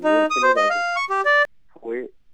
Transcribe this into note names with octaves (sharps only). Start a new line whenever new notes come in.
D#4
D#6
C5
D#5
F5
C#6
G4
D5